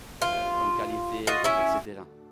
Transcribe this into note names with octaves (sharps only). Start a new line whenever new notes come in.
F4
F4 F#4 D#5
C#4 E4